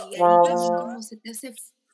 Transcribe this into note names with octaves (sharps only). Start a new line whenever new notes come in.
F3
F3